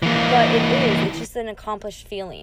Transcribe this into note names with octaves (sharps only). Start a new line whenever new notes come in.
E3 A#3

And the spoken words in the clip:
But it is. It's just an accomplished feeling.